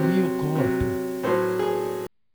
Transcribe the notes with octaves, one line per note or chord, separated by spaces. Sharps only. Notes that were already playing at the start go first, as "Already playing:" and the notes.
Already playing: C3 F#3 C5
C3 F#3
A2 F#3 C5
G#4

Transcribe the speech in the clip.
mio corpo.